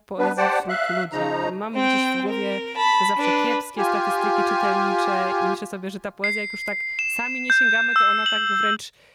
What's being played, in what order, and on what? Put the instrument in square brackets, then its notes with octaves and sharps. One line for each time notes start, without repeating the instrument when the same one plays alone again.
[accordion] B3 D4 B4
G4 C5 D5 F#5 G5 A5
E5 F5 F#6
C#3 F3 D#4 A#5
[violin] C4 G5
A#4
A5 B5
D4 B4
[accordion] F4 G4 G#5
[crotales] C7
E7
G6
E6
F#7